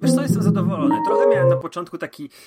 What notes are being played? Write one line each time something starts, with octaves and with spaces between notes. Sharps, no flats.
E3 B3 C4
A#2 E3 F3 G3 G#3
C#4 D#4
A#5
G#4 A#4 C#5
C3 C5